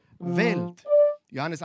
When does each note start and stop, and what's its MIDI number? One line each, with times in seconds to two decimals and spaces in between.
0.22 0.65 53
0.86 1.09 74